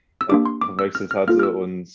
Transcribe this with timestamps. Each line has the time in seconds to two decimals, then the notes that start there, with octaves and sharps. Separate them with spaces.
0.21 E6
0.29 A#3 D4 G4 D6
0.46 C6
0.61 D6
0.79 E6
0.95 F6
1.11 F6
1.28 A#3 F4 A4 F6
1.39 F6
1.43 E6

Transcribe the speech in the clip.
äh, verwechselt hatte und